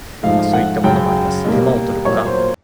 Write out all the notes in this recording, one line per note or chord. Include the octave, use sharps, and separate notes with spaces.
G#2 F3 A3 F5
F#5
F#2 C#3 F#3 G5
B2 G3 A#3
A#2 F#3 A#3 C#5
C5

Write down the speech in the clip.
まあそういったものもあります。手間を取るか、